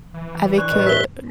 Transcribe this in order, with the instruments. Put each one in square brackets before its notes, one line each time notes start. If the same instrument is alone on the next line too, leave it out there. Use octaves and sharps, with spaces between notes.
[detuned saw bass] E3
[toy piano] D4 D5 C#6 [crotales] F#6
[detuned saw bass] A2 [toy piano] G4 B4 D#5
[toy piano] A#4 E5 [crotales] B6 G7